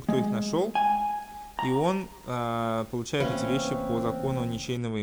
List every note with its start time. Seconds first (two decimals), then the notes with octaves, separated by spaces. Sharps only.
0.09 G#3
0.75 G#5
1.59 A#5
3.20 A1 C#3 A#3 C4 C#4 B4 E5 F5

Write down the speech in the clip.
кто их нашел, и он э, получает эти вещи по закону ничейного